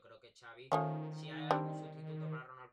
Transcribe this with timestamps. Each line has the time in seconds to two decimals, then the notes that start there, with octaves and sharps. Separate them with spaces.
0.72 D#3 F3 A3 C#4
1.51 G3 C4 D4